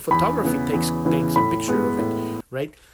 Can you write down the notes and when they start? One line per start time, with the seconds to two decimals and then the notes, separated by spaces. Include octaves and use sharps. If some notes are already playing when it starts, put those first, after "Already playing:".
0.11 E2 B5
0.42 C#3 E3 B3
0.73 E2
1.05 C#3 E3 B3
1.36 A2 B5
1.68 G#3 B3
1.98 A2